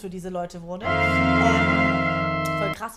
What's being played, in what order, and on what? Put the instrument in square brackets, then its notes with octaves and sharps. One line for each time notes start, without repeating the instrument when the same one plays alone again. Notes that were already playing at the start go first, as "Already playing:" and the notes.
[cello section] F2 F5 [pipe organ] D#3 E5 C6